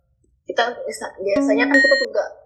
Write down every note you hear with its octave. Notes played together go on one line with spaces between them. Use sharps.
C#4
A#6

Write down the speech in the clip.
kita biasanya kan kita juga